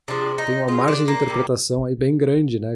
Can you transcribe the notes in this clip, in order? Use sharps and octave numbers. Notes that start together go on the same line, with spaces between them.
C3 F3 G#3 D4
D#4
A#2 G#3 F4
D4
A#3
C3 G3